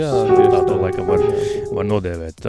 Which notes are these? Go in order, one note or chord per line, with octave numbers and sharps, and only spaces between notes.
G4
F#4
G4
G#4
G4
G#4
G#4
G#4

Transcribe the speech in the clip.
Jā, tieši tā to tā. laikam var, jā. var nodēvēt.